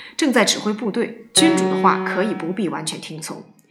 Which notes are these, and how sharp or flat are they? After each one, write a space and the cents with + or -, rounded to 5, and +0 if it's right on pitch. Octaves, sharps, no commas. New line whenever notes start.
F#3 +25